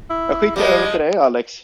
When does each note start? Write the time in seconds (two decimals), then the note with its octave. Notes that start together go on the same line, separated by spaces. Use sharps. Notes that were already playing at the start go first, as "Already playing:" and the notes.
0.10 E4
0.56 F3 G3 G#3 D#5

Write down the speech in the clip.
jag skickar över till dig Alex.